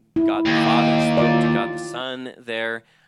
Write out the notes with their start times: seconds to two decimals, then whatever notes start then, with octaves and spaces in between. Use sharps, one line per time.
0.16 E4
0.46 D#2
1.17 F4 D5